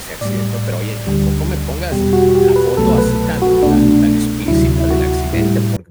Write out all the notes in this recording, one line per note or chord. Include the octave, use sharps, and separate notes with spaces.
A2 G3 D5
D2 D3 G3
E2 B2 G3 G4
F#4
G4
B4
C2 B2 F#3 A3 A4
B4
F#4
C2 B2 A3 D4
D2 C3 F#3 E4
E4
F#4
A2 G3 E4